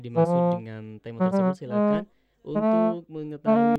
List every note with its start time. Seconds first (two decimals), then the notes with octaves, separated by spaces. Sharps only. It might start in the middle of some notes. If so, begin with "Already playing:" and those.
0.17 E3
0.25 F3
1.20 F#3
1.32 G3
1.42 F#3
1.67 G#3
2.55 G#3
2.60 A3
3.47 A3
3.55 A#3